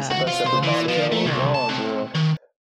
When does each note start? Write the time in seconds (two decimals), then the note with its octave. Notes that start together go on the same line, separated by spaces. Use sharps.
0.11 F#4
0.27 F4
0.46 C5
0.63 E3
0.88 F3
1.12 A3
1.26 C2
1.54 A5
1.69 C3
2.14 D#3